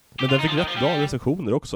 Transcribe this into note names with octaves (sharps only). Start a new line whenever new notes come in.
G4
F4
D#4
F3
D#3
F3
G3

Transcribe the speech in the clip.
men den fick rätt bra recensioner också.